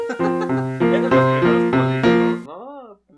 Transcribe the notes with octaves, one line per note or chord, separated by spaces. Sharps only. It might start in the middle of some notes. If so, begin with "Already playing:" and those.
Already playing: A#4
F3 C4
C3
F3 A#3
C3 C5
F3 A#3
C3
F3 A#3